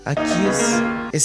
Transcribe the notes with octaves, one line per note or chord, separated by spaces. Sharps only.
D#2 D#4
D#4
C#3 B3
A#3
D#2 F4